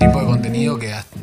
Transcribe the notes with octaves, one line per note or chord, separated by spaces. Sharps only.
C#2 G#2 F3 A3 D#5 F#5
E3 G#3
B2
A#3